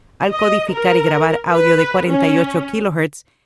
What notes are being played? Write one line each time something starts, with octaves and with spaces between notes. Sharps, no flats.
D#5
A#4
B4
C#4